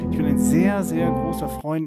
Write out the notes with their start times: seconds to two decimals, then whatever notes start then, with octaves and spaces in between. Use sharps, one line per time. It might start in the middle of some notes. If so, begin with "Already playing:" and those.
Already playing: F1 E2 B2 G#3 B3
0.94 C2 C3 A3 C4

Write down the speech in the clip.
Ich bin ein sehr, sehr großer Freund.